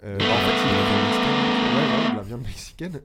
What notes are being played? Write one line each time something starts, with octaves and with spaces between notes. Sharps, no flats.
A3 B3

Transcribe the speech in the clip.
Euh, de, bah, de en la, fait, de il. la viande mexicaine, ouais, quelque chose. Ouais, voilà, de la viande mexicaine.